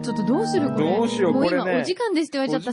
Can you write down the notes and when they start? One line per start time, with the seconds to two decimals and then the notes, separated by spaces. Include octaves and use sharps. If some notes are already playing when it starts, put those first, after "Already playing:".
Already playing: D#3 A#3
0.09 A#5
0.33 G5
0.57 A#2 G#3 B3 E5
0.77 B4
0.81 A#4
1.05 A#4
1.30 G#4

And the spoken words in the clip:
ちょっとどうするこれ。どうしようもう今これねお時間ですって言われちゃった。